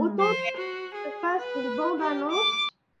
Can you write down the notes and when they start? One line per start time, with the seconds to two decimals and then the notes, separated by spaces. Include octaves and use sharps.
0.20 C5
0.57 F#4
0.95 G#4
1.39 B4
2.00 G4
2.31 D6